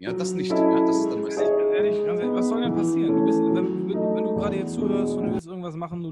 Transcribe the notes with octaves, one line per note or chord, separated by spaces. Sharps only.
F#3
C#4 E4 A4 D#5
G#3
D#4 G#4 C#5 E5
G#3
B3 D#4
E3
A3 C#4
F#3
A3 D#4
E2
B2 G#3
A2